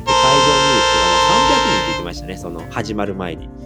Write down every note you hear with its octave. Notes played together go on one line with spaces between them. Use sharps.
A4 A#4 C5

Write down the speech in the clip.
会場にいる人がもう300人って言ってましたね。その始まる前に